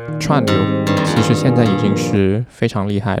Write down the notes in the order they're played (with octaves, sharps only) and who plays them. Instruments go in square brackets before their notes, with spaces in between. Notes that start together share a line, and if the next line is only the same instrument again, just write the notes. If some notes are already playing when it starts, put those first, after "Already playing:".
Already playing: [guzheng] A#2
[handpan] D#3
G3 C4
[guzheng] G#2 [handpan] D#3
[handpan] G3 C4
[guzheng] G2 [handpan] D#3
[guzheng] F2
[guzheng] F2 [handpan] A#3 F4 G#4
[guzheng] G2
[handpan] D#3
A#3 F4 G#4
[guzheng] G2 [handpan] A#2
[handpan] F3 A#3